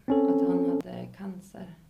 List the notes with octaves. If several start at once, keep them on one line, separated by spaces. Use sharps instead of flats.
C4 C#4 A4